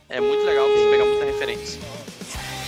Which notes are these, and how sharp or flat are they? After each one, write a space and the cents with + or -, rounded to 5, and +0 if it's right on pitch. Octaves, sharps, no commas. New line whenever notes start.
G#4 +10